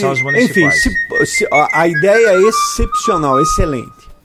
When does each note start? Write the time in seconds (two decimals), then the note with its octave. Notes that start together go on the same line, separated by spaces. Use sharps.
0.16 C7
0.28 A#6
0.35 B6
0.55 A#6
0.66 B6
0.78 A#6
0.95 A#6
1.15 A#6
1.34 C7
1.54 C#7
1.69 C7
1.73 B6
1.94 G#6
2.13 G6
2.23 F#6
2.34 F6
2.43 C#6
2.52 D6
2.92 D#6
3.03 D6
3.12 D#6
3.32 D#6